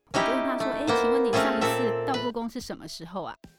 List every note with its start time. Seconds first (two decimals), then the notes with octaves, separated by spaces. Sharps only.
0.14 C#4 D#4 E4 G4
0.60 A3
0.87 A#3 B3 C5
1.33 A3 C4 C#4 F4 G#4
1.61 A#2 C4 A4 E5
2.14 B4